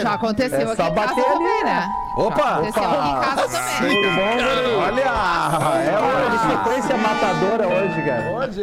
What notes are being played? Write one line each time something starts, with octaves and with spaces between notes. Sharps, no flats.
A5
G#3
D3
A2
D#5
G5 G#5 A#5 B5
C6 B6 D#7 G7
D#3
E4
D#3
C4
D3
G2
D#3
A#3 D4
D#2 A2 D#5 A5